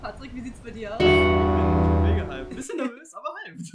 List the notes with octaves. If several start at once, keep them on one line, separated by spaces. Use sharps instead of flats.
E2 G2 F#4 E5 F#5